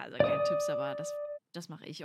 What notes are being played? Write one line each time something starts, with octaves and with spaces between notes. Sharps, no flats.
D5 D#6